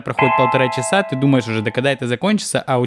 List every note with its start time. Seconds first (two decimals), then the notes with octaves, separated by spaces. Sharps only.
0.19 E5 G#5 A5 C6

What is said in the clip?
проходит полтора часа, ты думаешь уже, да когда это закончится, а у